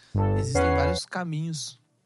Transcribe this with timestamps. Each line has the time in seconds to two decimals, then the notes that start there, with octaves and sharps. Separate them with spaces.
0.14 G1 A4
0.54 E2 C#4 B4 F#5 C7